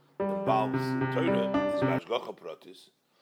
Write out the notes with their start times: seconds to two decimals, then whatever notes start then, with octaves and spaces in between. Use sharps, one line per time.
0.20 G3
0.47 C3
0.74 C3
1.01 C3
1.27 G3
1.54 D4
1.82 C3